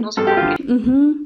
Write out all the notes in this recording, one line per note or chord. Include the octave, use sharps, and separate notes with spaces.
G2 A4
G4
D3 F4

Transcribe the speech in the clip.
No sé por qué.